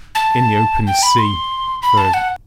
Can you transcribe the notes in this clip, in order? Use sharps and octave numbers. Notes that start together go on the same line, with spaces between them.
A5
G5
B5
C6
B5
A5
F#5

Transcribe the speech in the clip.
in the open sea for